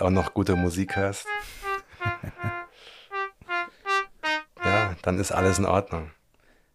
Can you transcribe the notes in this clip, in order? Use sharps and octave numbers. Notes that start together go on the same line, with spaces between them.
G5
G5
G5
G#4
G4
F4
F4
G4
F4
G4
D#4
F4
F4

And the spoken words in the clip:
auch noch gute Musik hörst, ja, dann ist alles in Ordnung.